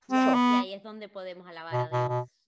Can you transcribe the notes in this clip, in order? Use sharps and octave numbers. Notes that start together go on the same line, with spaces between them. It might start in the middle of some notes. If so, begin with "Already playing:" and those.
C4
B3
B2
B2
B2